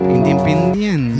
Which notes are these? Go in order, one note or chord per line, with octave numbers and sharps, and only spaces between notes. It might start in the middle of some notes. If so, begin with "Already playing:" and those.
Already playing: F#2 C#3 F#3
E4